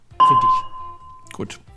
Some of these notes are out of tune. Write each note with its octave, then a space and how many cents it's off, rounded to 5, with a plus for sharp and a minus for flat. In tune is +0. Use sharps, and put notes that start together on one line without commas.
C6 -25